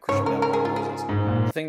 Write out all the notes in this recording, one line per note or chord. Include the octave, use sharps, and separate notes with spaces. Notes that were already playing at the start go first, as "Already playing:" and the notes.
G#2 C#3 C#5
A#4
A#4
G#4
F4
G#4
G#2
A#2